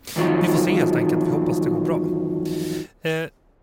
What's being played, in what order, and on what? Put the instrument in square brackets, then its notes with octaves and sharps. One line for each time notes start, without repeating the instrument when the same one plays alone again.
[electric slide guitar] E2 G2 D#3 F3 F#3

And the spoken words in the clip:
Vi får se helt enkelt. Vi hoppas det går bra. Eh,